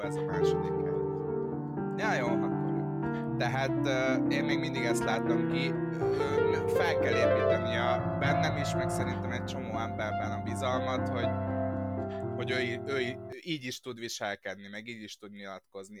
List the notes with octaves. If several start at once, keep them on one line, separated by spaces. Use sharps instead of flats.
D3 A#4
E2 A4
G4
G3
D3
D3
A#3
D3
G3
D3
G3 E4
D3
D3
A#3
C2
C2
E4
C2 D4
C2
C4
D4
E3 A#3
C4
D4
C3 E4
A#3
F4
A#3
E3
E3
E3
A1 G4
A4
G2
A4
A#4
G2
A#4
G2 C5
G2
E5
G2 D5
C5
D5
F3 E5
F3
E5
A1
A1 F5
A1
E5
F3
G2
C4
G2
G2 F5
G2
F5
G2
G2
C4
G2
G2 E5
C4
G2
G3
A#2
A#2